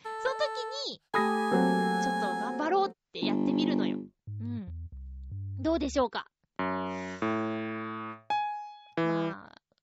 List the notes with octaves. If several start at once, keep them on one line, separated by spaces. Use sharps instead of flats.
A4
A3 G4 A4 G#5 B5 D#6 A#6
F#3 A#3 C4 A4
G1
G#2
E2
C2
G2
C#2
F#2
A2
G#5
E3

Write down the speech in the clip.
その時に、ちょっと頑張ろうってやってみるのよ。うん。どうでしょうか？まあ、